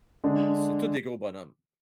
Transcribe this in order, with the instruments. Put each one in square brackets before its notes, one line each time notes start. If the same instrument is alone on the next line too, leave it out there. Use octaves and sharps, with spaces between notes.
[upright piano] D3 G#3 D4